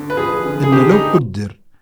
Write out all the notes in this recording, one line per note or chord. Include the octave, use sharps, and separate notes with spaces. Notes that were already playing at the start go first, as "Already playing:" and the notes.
Already playing: D2 D3
B4
F3 G#4
D3
G#4
D3 G4
D#4